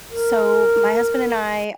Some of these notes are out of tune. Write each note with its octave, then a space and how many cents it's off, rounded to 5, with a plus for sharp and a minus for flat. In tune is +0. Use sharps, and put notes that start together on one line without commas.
A#4 -5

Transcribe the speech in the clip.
So, my husband and I,